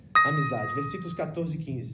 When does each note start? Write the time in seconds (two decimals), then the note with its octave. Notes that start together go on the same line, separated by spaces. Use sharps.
0.15 D#6 A#6